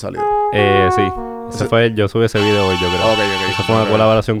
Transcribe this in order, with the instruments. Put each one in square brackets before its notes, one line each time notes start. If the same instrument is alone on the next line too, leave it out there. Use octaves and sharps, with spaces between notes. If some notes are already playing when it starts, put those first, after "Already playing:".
[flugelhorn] G#4
F#4
A#3
[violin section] G5 A5 C#6 E6 F#6